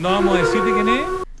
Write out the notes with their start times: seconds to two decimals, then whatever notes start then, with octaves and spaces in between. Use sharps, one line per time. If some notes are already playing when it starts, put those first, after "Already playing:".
0.09 F#4
0.19 F4
0.29 B4
0.40 A#4
0.50 F#4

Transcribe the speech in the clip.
No vamos a decir de quién es.